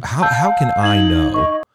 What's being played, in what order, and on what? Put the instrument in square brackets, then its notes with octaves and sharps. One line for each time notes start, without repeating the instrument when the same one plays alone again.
[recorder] F5 [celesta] A5 E6 G6
[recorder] D#4 [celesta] G#6 F#7
[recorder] D#5 [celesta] C#6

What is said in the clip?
how how can I know?